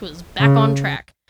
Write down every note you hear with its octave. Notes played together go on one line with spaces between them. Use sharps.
C#3